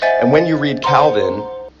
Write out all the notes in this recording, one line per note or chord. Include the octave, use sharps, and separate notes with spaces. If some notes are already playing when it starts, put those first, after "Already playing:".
C5 D#5 E5 F#5 G#5 A6
C5 F#5 A#5 C6